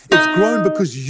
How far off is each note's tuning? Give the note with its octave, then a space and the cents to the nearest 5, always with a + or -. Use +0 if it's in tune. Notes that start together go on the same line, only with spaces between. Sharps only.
D#4 +0 D#6 +5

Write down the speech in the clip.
It's grown because